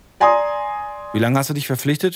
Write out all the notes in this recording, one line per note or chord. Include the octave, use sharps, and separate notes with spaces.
D5 G#5 A#5 C6 D#6